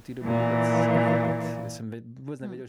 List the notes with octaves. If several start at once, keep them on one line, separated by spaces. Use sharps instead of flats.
A#2 E3